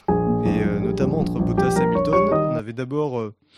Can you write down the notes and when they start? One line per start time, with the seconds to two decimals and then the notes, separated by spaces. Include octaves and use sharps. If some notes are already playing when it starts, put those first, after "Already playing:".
0.08 A#1 G#4 G#5
0.27 A#2
0.45 A#1
0.64 A#1
0.82 G3
1.01 A#1
1.20 A#1
1.39 A#1
1.57 A#1 G4 G5
1.76 A#1 A#4 A#5
1.95 A#1 C#5 C#6
2.13 G3 C#5 C#6
2.31 D#3 D#5 D#6